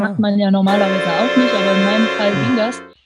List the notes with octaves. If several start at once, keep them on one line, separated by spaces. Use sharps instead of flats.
F#2 F#3 F4 A4 C5 D5